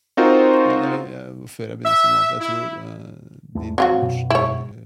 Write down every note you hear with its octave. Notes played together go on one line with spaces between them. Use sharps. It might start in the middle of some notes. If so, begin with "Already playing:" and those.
C4 D#4 F4 F#4 A#4 C5
E5
E4
E2 A3
F#3 C4 F4 F#4
F#2 B2
E4 C#5